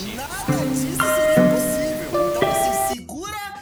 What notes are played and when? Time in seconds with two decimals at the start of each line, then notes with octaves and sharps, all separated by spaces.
0.48 D3 C4
1.00 D#5 C6 F6
1.37 D3 F#3 B3
2.13 F4 D5
2.42 G4 E5 G5